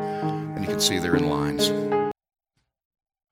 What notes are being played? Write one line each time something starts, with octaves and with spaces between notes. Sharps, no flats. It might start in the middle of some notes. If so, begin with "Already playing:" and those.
Already playing: D#3 G#3
D#3
G#3
D3
G#3
G#4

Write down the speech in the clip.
And you can see they're in lines.